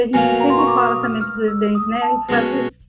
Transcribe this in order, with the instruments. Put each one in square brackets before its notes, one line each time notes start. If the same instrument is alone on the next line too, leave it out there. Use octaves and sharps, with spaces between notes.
[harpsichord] B2 F#3 A#3 [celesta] G#5
[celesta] A#5
C6
C#6
D6
D#6
F6
F6
E6
D#6
A5
[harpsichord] B2 G#3 C#4 F#4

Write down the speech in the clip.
a gente sempre fala também para os residentes, né? Fazer